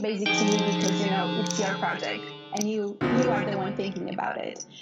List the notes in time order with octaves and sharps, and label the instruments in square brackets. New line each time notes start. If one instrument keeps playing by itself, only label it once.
[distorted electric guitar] D3 [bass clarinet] F3 [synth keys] D#4 G#4 [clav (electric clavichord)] G5
[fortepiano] D2 B2 D#3 F3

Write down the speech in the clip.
basic to you because, you know, it's your project and you you are the one thinking about it.